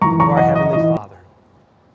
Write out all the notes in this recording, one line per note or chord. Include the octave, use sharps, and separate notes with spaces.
F#2 E3 A#5 C#6
A#5 C#6
D#5 F#5
D#5
E3 D#5